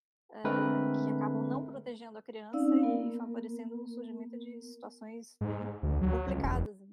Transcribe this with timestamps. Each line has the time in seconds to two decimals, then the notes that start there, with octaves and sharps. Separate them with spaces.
0.44 D3 G#3 A3 C4 A#4 B4
2.53 C4 C#4 D#4 D5 F5 E6
2.82 A#3 B3 A#4
5.41 G#2
5.83 D2
6.02 F#3
6.28 C#2
6.44 E1